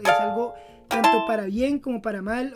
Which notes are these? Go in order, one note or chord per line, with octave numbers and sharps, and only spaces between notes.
G#4 A4 D5 F5
A#3 G4 B4
E4 A5 C6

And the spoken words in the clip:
Es algo tanto para bien como para mal.